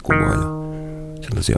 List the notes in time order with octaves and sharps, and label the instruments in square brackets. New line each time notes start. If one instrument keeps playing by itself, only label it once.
[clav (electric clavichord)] D#3